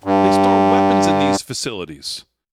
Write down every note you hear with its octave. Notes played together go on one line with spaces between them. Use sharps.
G2